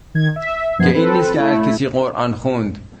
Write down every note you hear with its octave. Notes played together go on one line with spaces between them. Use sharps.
D#3 G#6
E5
F#2 A#2 F3 B3 G#6 C7
C4 A4 B4
A3 E4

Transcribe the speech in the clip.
که این نیست که هر کسی قرآن خوند